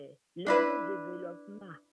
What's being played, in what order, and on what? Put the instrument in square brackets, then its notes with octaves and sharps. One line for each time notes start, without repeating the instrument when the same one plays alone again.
[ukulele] D4 E4 B4